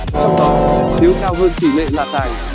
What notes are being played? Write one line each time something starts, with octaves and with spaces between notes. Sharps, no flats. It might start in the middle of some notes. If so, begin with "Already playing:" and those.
F#1 D3 E3 C4